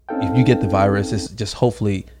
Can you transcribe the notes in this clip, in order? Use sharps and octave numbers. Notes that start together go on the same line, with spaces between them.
C4 C#4 D#4 A4 F5 G5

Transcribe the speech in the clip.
if you get the virus, it's just hopefully